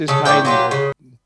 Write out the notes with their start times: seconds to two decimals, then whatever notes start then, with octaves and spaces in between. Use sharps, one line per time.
0.08 C#3 A4
0.25 A2 G#3 D5 G5
0.45 F#3 F4 G4
0.71 C#3